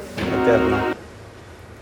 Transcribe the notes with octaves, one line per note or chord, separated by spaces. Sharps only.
C4 D#4 F#4 A#4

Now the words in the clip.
eterna.